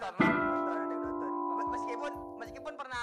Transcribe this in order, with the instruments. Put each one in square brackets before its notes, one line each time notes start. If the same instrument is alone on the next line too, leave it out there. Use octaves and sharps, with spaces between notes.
[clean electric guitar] D4 F4 G4 B4 E5